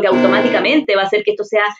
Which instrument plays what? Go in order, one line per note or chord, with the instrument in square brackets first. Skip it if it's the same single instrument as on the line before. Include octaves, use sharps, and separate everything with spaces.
[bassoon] C3 [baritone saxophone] D#3 [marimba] B3 [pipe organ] D4 E4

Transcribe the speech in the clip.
que automáticamente va a hacer que esto sea